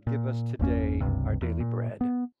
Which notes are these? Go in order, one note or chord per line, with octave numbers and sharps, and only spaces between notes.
A#2
G1 E2 A#3 C#4
F#1 C#2 G2 C3
E2
A#2
B3